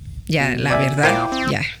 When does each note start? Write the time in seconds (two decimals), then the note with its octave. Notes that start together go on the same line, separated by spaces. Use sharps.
0.40 B2
0.70 D5 E5 G#5
1.03 A#2 E4 A#4 C5 F5 G5 D6
1.32 C4